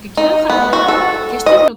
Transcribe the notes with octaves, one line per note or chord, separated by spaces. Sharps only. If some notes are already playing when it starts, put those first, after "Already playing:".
D#4
B3
F#4
A4
D#5